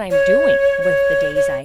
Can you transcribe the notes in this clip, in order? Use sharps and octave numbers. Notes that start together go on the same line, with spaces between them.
C#5
C#5
C#5